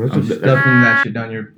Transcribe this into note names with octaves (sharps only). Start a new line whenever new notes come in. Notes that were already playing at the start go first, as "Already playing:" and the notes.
C#4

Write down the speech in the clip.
That's I'm a- stuffing that shit down your.